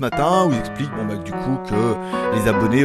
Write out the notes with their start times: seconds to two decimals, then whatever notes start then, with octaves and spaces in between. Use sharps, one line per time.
0.12 E3 F5
0.33 D5
0.52 G#2
0.92 E3
1.32 F#3
1.72 F#3
2.13 B3 C#5
2.24 B4
2.32 C5
2.52 F2 B4